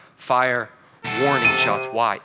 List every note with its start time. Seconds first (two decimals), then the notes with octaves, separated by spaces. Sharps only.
1.05 E2 B2 A4
1.45 C3 D#7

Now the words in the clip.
fire warning shots. Why?